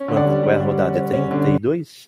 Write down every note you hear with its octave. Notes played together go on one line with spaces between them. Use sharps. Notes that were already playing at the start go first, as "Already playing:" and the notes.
Already playing: C#4
D3
D5 F#5
G3
G3
G3
C#4
C#4
C#4
D3